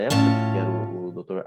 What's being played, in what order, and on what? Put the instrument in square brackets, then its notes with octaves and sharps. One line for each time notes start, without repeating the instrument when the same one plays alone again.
[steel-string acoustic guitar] A2 C#4 F4 A5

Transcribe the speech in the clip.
época, que era o, o Dr.